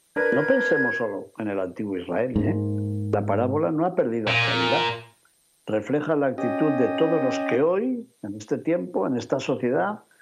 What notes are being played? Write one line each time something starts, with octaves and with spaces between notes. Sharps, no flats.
D4 A#4 B4 G#6
G#2 A#3
A#2
C#4 G4 D#5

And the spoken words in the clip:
no pensemos solo en el antiguo Israel. ¿eh? La parábola no ha perdido actualidad. Refleja la actitud de todos los que hoy, en este tiempo, en esta sociedad,